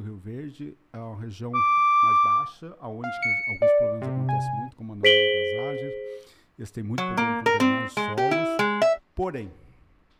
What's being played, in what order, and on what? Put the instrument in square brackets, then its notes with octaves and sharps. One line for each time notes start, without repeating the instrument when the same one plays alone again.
[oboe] D6
[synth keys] F5
C#7
D5
C3
G#5
[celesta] G#4 C5 B6 D7 F#7 G7
[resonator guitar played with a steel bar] F#3
A#3
A#4
C4
G#3
G4
E4
G#3
E5